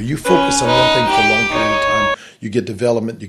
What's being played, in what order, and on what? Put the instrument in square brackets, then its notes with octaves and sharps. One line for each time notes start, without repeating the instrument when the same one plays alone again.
[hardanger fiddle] C#4 [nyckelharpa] B4
[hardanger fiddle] D#4 [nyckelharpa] B4
[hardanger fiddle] G4
[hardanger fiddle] D#4 [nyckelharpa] C#5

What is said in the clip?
You focus on one thing for a long period of time, you get development, you